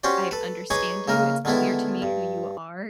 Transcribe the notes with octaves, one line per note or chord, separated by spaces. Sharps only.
C#4 F#4 G4 C5 D5
A4 B4
D#4 G#4 B4 C#5 G#5 D6
C#3 A#3 D#4 A#4
D3 D#3 G#3 B3 D4 E4
G2